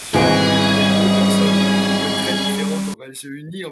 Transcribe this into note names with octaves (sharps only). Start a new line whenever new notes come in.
G#1 E3 G3 G#3 C#4 G#4 D#5 D7